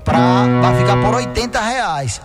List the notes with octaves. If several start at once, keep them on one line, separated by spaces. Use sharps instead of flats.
B2